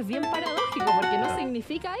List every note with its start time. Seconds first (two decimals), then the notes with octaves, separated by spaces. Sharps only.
0.13 E4
0.23 A5
0.34 B4 B5
0.46 C6
0.57 C5 B5 D6
0.72 B5 D6
0.80 F#4
0.87 A5 C6
1.02 F#4 F#5 A5
1.24 C5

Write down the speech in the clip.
es bien paradójico, porque no significa